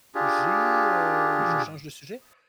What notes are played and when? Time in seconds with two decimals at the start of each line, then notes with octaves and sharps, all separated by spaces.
0.15 D4 F4 G4 G#4